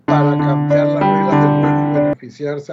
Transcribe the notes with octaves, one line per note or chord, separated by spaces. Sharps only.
D3
D3
D4
G3
D3
D3
D4